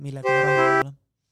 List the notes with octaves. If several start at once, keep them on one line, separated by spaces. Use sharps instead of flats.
G4 C5
C5
E4